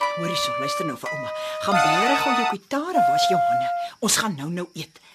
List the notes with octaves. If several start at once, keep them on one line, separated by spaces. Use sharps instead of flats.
D5 B5 D6
D#5 B5
D4 F4 F#5 A5 D#6
A#4 E5
F5